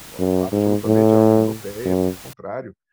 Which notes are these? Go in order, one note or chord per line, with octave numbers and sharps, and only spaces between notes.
F#2
G#2
A2
F#2